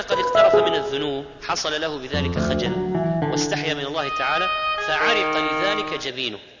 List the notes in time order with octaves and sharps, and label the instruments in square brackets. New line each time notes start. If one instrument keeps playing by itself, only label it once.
[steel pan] B4
E5
G#4
[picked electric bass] F2
D2
F#3
E3
D3
[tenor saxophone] D#5
G#4
D#3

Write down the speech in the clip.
قد اقترف من الذنوب حصل له بذلك خجل واستحيا من الله تعالى فعرق لذلك جبينه.